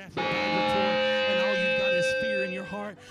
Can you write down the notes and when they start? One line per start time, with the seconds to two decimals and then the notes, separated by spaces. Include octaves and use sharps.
0.18 C5 G#5